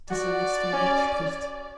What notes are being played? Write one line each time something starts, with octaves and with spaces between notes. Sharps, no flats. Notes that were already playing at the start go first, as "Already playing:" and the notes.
F#4 D5
C#4